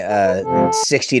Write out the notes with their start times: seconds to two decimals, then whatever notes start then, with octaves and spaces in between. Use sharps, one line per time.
0.09 A4
0.25 B4
0.42 F2 C3 F3 A4